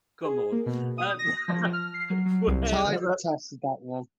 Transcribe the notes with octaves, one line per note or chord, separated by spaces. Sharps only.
G#4
A#3
B2
D#6
A#6
F3
F6
C7
F#3
F#3
C2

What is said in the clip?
come on. Um, Time tested that one.